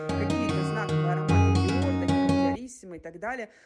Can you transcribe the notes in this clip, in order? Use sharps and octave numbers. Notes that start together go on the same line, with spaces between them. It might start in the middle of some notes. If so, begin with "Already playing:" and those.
Already playing: D#3
F#2 C#4
D#4
D#3 F#4
D#3
F#2 G#4
F#4
F#2
D#4
F#2 C#4
C#4